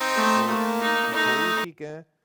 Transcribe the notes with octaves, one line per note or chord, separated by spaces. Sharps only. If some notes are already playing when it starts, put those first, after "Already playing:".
Already playing: C4 D#4
A3
A3 A#3
D#4
A3 D#4